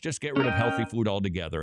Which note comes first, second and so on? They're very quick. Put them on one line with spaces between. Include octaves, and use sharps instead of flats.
C#4 A#4 D#5 G5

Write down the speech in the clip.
Just get rid of healthy food altogether.